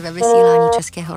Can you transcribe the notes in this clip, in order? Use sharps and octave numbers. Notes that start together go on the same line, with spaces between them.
A#3